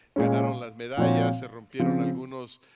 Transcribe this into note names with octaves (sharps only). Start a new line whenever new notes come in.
A#2 G#3 C#4
A#2 F3 C4 F#4 C#5
C#3 F3 C4 F4